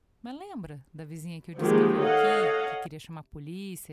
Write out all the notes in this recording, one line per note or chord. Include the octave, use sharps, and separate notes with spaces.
D#3 F3 F#3 G#3 A#3 G4
A4 C#5 D#5 F5 F#5